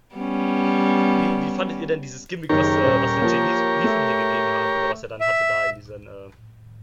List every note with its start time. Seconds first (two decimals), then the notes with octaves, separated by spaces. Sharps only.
0.15 G3 B3 C#4
2.49 F#1 D#3 G4 A#4 C#5
2.84 D#1 C#4
3.22 F3 A#3
3.84 A3 E5
5.21 E5